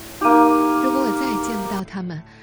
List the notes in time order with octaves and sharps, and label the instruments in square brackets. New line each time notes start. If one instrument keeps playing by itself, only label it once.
[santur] A#3 G4 [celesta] D#4 D#7